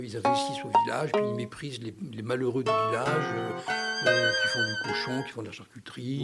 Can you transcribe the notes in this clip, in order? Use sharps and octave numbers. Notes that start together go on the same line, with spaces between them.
C#4
A#5
G#3
A4 E5 C#6
C3 F3 F#5
A3 F#5 G6
C5 D#5
A#3 G#4